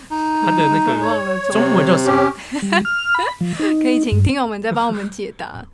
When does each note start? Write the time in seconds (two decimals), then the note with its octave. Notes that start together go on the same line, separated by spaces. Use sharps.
0.11 D#4
1.02 C#5
1.53 C3
2.05 C#4 G4
2.62 G3
2.85 F6
3.15 B5
3.41 F3
3.59 D#4
4.12 G2